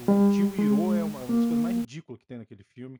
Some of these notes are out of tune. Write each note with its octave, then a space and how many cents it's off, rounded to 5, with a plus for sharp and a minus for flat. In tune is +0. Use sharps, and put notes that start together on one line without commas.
G3 +40
G#3 +5
A#3 +5